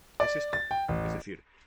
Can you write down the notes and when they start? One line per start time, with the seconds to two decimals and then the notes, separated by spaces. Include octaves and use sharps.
0.20 D5
0.53 A6
0.71 G5
0.88 A1